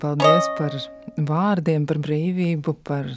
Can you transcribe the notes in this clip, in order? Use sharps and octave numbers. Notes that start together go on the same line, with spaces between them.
C#4 C#5 D#5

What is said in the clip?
paldies par vārdiem, par brīvību, par